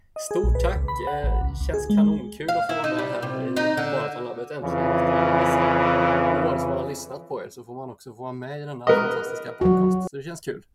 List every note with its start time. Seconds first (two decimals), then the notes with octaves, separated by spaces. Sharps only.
0.16 D#5
0.31 G#4
0.44 A#1
0.55 B4
0.76 C#2
0.88 B5
1.07 F#5
1.23 A1
1.41 C#2
1.61 C#2
1.74 G#4
1.90 G#3
2.48 F5
2.69 E4
2.84 D#4
2.99 G3
3.22 C3
3.56 D#4
3.77 D3
4.63 F2 C#3 E3
8.87 A#4 B4 D#5
9.61 F#3 F#4